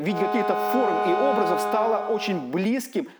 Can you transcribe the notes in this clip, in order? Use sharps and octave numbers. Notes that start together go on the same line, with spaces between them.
G#3 F#5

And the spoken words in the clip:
виде каких-то форм и образов, стало очень близким,